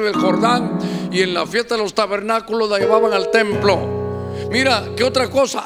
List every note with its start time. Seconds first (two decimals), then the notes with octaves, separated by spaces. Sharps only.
0.14 E2 F3 F#3 G#3 D#4 C#6
2.80 G#4 A#4 E5
3.52 F#2 B2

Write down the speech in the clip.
del Jordán y en la fiesta de los tabernáculos la llevaban al templo. Mira, ¿qué otra cosa?